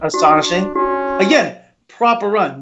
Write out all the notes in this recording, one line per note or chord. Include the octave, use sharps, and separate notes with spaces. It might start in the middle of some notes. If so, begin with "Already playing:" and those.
D4 F#4
D4
C#4 F#4